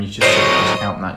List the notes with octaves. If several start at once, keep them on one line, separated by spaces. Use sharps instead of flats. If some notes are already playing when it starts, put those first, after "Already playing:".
A2 F#3 C5 C#5 D#5 D#6